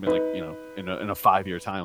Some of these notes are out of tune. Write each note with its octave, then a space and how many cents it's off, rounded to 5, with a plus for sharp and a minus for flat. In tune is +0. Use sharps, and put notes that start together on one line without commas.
D#4 +30 B4 +0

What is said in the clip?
mean like you know in a in a five year time.